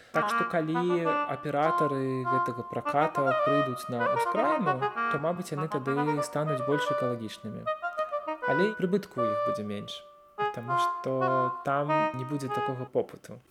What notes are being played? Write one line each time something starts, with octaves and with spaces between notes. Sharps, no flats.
A#3
G#3
A#3
B3
D4
D4
F4
F4
D4
D#4
F4
F5
D#5
D5
D#5
B4
D5
A#4
F4
D#4
F4
D#4
F#4
G#4
A#3
F#3
G#3
A#3
B3
A#4
D5
D#5
D5
B4
D5
D#5
F5
D#5
D5
D#4
B4
D5
G#4
F4
F#4
F4
D#4
G#4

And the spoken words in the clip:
Так што калі аператары гэтага праката прыйдуць на ўскраіну, то мабыць, яны тады стануць больш экалагічнымі. Але прыбытку іх будзе менш. Таму што там не будзе такога попыту.